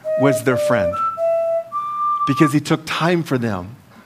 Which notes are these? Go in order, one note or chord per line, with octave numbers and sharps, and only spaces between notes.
D#5
D5
E6
E5
D6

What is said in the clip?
was their friend because he took time for them.